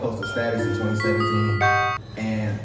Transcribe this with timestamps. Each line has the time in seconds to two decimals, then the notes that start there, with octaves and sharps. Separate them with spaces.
0.23 F6
0.58 D#4 F4 A6
1.00 F4 C#6 B6
1.20 D#6
1.61 G4 D#5 F#5 C#6 G6 C#7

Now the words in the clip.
post a status in 2017, and